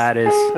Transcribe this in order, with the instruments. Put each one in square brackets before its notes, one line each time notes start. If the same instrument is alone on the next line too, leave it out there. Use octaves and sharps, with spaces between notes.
[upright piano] G#4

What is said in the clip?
that is.